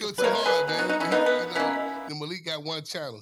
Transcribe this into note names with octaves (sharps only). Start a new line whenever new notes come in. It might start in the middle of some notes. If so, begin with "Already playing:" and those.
B4
B2 A#3 A#4 C#5
G#4 B4
B2 A#3
D#4 F#4
D#4 F#4
C#4 E4
B2 A#3 B3 D#4
B3
B2 A#3 C#4 E4